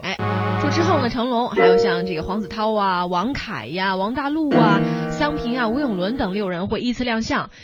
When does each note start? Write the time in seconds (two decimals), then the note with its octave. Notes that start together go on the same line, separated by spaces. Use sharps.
0.19 G#2 F#3
1.56 E4 F#4 A#4 C#5 F5
4.51 D#3 E3 A#3